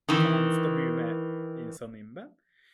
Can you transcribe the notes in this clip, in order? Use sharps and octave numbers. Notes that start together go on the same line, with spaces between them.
D#3 E3